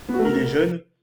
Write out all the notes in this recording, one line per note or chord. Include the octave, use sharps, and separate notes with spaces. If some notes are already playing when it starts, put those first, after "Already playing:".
B3
F#4
A3
A#4